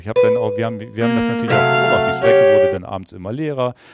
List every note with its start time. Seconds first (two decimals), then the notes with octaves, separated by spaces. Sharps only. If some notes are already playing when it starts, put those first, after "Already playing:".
0.16 B4
1.01 A#3
1.50 C3 F#3 A3 E5 F5
2.22 G4 C#5